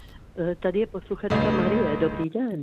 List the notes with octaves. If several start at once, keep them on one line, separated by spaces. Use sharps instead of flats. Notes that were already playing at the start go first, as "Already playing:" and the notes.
C#2 G2 A3 F5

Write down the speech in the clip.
Eh, Tady je posluchačka Marie. Dobrý den.